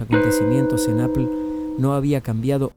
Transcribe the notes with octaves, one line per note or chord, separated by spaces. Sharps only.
D#4 B4 C5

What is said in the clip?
acontecimientos en Apple no había cambiado